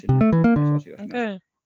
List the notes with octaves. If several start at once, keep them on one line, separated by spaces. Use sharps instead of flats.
C3
A3
E3
A#3
D3